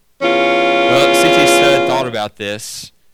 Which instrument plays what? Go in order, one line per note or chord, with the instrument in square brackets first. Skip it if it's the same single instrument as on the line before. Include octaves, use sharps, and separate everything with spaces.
[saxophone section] E2 C#4 F4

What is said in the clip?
Well, C.T. Studd thought about this,